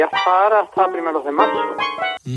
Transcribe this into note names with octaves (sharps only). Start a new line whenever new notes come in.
G5 A#5 B5 D6
F#4
D4 D#4 A4 C5 A#5 D6
G#4 A#4
G#5 C6 C#6
E5 F#5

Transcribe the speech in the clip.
a estar hasta primeros de marzo,